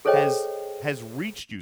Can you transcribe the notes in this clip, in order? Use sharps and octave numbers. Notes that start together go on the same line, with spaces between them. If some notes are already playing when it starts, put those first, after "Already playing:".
G#4 A4 C5 C#5 D#5 G5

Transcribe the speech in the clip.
has has reached you.